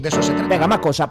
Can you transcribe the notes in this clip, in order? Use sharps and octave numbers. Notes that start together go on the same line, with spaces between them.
F#2 D3 A3 D4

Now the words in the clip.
De eso se trata. Venga, más cosa.